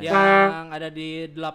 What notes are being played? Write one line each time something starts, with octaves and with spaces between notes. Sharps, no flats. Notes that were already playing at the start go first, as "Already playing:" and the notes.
G3